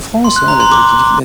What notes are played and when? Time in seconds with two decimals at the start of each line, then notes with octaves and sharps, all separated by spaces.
0.24 C6
0.36 F#6
0.48 A#5
0.60 C6
0.72 D6